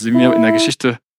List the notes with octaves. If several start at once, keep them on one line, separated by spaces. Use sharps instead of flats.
E4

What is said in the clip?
sehen wir in der Geschichte